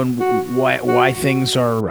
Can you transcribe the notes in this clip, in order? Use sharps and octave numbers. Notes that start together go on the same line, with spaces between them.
F#4
F#4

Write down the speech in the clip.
and why why things are